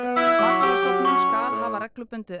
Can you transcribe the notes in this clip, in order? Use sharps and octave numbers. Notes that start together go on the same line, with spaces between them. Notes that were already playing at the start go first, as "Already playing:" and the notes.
Already playing: B3
E4 E6
E6
F#3 D6
C#6
G4 E6
F#3 D6
C#4 C#6
A2
A2